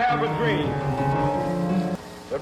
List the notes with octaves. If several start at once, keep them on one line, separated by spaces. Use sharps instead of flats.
D3
D#3
D3
C#3
C3
C#3
D3 D#3
F3
F#3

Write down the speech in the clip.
have a dream that